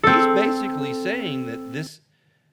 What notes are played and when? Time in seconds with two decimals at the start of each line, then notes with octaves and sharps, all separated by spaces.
0.03 C4 A4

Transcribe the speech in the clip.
he's basically saying that this